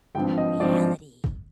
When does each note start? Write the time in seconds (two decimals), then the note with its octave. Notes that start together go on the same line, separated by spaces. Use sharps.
0.15 G#1 G2 F3 C4 G5
0.38 D#5
0.60 G#1 G2 F3 C4 D5